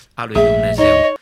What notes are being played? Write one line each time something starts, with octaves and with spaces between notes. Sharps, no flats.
A#1 A3 G#4 E5
D2 G#2 D#4 C#5 D#5